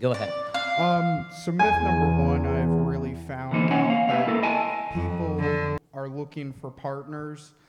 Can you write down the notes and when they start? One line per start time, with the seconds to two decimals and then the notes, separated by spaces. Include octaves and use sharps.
0.14 D5
0.54 F5
1.59 E2 G#5
3.51 D3 E3 A#3 D#4 C5
3.71 C#4 C#5 F#5 G#5
3.86 A#3 F5
4.09 B3 G4 B4 E5 F5
4.27 A#3 E4 A4 A#4
4.43 D#5 G#5 A5
4.93 F2
5.39 D3